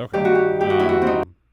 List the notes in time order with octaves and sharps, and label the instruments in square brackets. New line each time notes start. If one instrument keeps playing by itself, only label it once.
[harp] G2 D#3 G4
F#4
G4
G4
F#4
E4
F#4
C4
D#4